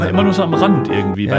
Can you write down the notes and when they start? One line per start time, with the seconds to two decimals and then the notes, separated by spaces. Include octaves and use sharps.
0.14 G#1 F#4
0.52 G#2 E3 G#3 G4
0.89 G#1 G#4